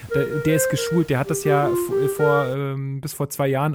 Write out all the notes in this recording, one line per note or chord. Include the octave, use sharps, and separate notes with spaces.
A#4
A#4
A#4
C5
A#4
G4
G4
F4
G4
A#4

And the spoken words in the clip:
Der, der ist geschult, der hat das ja vor, vor ähm, bis vor zwei Jahren